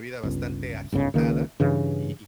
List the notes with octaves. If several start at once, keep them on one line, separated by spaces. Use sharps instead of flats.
G1 C#2
G1 C#2 G#2 C#3
C#2 D#3 A#3
G2 C#3 E3